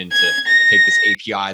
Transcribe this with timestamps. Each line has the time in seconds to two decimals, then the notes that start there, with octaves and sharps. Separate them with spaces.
0.12 G#6
0.47 A#6